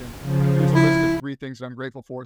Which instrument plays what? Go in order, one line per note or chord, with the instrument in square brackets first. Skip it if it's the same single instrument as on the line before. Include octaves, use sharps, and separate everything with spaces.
[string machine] C#3 F3
[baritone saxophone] E4